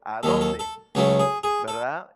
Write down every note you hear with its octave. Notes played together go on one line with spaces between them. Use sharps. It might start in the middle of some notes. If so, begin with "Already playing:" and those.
D#2 D#3 F#3 A4
A4
A4
C#2 C#3 F#3 A3 F#4
G#4
G#4
A4